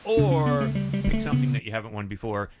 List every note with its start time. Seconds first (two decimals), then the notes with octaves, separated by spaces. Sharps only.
0.17 D2 C#3 D4
0.31 C#4
0.46 B3
0.61 A3
0.75 G3
0.93 G3
1.04 G3
1.13 A3
1.32 C#3 B3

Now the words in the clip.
or pick something that you haven't won before.